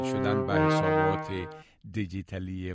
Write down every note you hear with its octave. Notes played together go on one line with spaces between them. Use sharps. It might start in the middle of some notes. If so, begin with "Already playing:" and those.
Already playing: C3
D#3
D#3